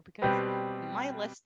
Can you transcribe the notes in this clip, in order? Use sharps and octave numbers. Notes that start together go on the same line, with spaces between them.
B2 G3 C4 G4 B4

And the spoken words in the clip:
because my list